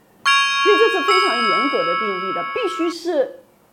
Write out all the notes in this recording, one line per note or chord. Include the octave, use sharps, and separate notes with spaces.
C#6 F6 G#6 D7 F7
E6 C#7